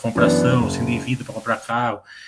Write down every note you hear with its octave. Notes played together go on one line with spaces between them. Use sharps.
F#2 E3 B3 D4
F#1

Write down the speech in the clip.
compra ação, se endivida para comprar carro,